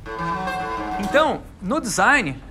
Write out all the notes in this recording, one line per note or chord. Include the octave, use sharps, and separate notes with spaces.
A2
E3
F#3
C5
A2
G#2
F#2
D#4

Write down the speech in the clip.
Então, no design